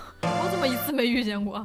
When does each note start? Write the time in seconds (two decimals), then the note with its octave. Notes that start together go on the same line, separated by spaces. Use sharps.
0.23 A2 F3 D5 F5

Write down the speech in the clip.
我怎么一次没遇见过？